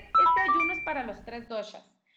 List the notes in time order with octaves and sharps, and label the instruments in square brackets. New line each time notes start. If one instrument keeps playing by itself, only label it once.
[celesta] E6
B5
A#6
D6
D7